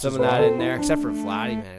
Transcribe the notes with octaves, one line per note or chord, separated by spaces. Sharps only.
C4 B4
A4
E4
D4
A3